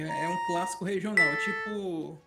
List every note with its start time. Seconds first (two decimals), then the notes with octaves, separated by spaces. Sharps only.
0.10 A#5
1.17 A4 B6